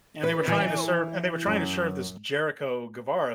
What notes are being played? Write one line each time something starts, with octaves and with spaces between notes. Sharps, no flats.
B4
E3
F#2